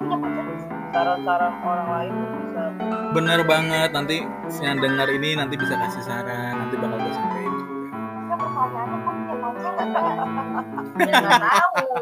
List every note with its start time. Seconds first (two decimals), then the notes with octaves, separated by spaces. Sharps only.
0.01 D3
0.23 D2
0.47 E3
0.70 C#2
0.93 C#3 G5
1.17 C#3
1.40 C#2
1.63 F#3
1.86 B2
2.10 A3
2.33 G2
2.56 F#3
2.80 A3 F#5
2.92 E6
3.03 A3
3.15 E6
3.26 E3 G6
3.38 B6
3.50 C#2 D7
3.61 C#7
3.73 B3 B6
3.96 G3
4.20 C#2
4.43 E3
4.66 G3 B6
4.77 A6
4.88 C#3 G6
5.00 A6
5.13 C#4
5.36 B2
5.59 F#2 G6
5.71 A5
5.83 G3 B5
6.06 G3
6.30 B2
6.53 B2
6.76 A3
6.99 C#3 G5
7.15 A5
7.22 F#3
7.31 B5
7.46 C#3 C#6
7.69 C#3
7.92 A2
8.16 A2
8.39 B2 C#6
8.62 B2
8.86 A2
9.09 A2
9.32 B3
9.55 G3
9.79 A3 F#5
10.02 E3
10.25 A2
10.49 A2
10.72 C#3
10.95 F#3
11.19 E3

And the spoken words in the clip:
punya pacar gak sih? saran-saran orang lain kan bisa Bener banget. Nanti yang denger ini nanti bisa kasih saran. Nanti bakal gue sampein juga. Enggak pertanyaannya gue punya pacar enggak? ya nggak tahu.